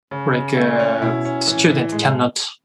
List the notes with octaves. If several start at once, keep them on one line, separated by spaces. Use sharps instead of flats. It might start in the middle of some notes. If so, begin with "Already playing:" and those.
C#3
C#3
A3
C#4
B2 E4
C#4
A2 E3
E3
A2 G#3